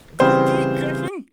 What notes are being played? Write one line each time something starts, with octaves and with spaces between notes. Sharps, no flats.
C#3 E3 G3 C4 C5